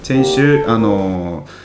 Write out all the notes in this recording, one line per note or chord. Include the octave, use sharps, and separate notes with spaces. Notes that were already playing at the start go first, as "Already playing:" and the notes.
D#2 D3 G3 A#3 G4
A4
A#2 F3 C4 A#4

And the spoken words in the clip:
先週、あのー